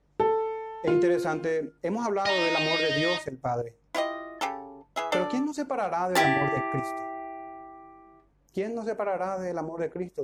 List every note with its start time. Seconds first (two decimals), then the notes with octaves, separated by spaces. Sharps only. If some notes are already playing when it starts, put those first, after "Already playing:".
0.20 A4
0.87 F4
2.26 D#5 A#5
3.94 E4 F4 G4 D#5
4.41 C#3 G4 A4
4.96 E3 G#4 E5
5.12 D4 A4 D5
6.15 E4 G4 A5